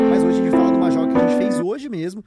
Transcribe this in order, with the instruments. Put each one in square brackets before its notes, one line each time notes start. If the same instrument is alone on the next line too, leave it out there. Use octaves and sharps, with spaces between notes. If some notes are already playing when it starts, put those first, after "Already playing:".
Already playing: [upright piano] A3 C4
C4 E4
B3 D4